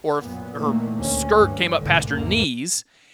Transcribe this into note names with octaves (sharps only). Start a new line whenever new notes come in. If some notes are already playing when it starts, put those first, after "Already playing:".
F#2 A#2 B3
A#2 D#3 E3 A3 A#3
D2 D#3 C#4
G2
A1 G#2 B2 D3
G#1 E2 G#2 A#3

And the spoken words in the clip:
or her skirt came up past her knees,